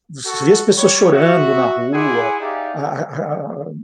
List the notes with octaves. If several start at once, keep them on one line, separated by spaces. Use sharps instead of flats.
F#4 A4
G3 C#5
F#4 E5
E4 G#4 F#5 G#5 C6 D6
D#4 G4 G#4 D5 E5 F5